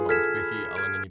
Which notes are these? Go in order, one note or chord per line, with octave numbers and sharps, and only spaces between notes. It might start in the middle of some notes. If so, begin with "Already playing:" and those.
Already playing: F4 G#4 B4
A4 F6 G#6 B6 E7
F6 G#6 D7